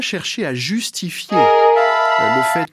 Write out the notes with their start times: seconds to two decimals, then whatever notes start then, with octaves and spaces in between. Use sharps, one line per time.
1.31 G#4 A#4 D#5
1.76 E5 F5 A5 B5